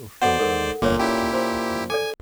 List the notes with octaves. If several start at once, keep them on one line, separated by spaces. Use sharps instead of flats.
B2 A4 C5 D5 F#5
G#2 A4 A#4
G1 A#2 A#3 G#4 C#5
C#4 E4 G4
A#2 C5
G#4 A4 D5 G#5